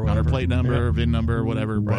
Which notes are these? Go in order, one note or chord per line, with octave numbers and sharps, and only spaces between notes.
D#2
F2
F1
D#2
E1
C3
G#2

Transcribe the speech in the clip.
or on her plate number, Yeah. VIN number, whatever, Right.